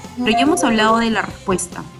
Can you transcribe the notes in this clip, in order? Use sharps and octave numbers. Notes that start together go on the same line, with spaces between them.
B3
F5
G4
C5
G#4
A#4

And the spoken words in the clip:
Pero ya hemos hablado de la respuesta.